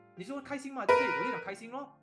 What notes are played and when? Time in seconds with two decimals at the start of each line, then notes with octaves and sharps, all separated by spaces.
0.89 A#4 B4